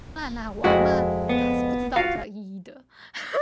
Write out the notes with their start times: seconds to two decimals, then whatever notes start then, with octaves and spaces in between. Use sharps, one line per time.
0.64 F2 G#3 E4 F#4 F#5
1.29 B3
1.96 F4 F#4 F5